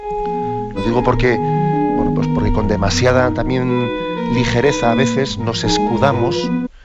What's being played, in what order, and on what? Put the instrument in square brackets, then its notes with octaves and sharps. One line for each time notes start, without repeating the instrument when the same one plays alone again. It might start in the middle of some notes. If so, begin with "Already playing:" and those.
Already playing: [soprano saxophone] G#4
[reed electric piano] F3
B3
A#2
G#3
[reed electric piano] D4 [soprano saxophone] B4
[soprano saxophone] A#4
[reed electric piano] B3 [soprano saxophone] G#4
[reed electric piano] A#2 [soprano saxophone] A#4
[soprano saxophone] A#4
[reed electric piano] B3 [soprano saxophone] G#4
[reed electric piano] D#3
F#3
D4
B3
D#3
[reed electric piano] B3 [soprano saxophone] A#4
[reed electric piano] F#2
F3
[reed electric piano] F#2 [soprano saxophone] A#4
[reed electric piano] B3
F#2
D#4
F3
G#3
[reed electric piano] F#4 [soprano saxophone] B4
[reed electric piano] D#4
F3
[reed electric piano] A#3 [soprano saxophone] A#4
[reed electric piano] A#2 [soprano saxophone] B4
[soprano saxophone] A#4
[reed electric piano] F#3
[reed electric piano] D#4 [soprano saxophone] B4
[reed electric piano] A#3
A#2
G#3
G#2
[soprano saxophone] A#4
[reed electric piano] F3
[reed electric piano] D#4 [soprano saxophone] G#4
[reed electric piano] G#3
[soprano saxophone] A#4
[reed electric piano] G#2
[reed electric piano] F4 [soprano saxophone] B4
[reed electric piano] F3 [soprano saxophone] B4
[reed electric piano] B3